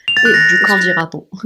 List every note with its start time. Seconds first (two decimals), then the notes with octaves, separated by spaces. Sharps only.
0.08 F7
0.17 A6
0.25 F#6
0.34 A#6